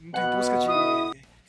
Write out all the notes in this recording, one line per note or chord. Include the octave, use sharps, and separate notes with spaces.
B2 B3 F#5
E4 D#6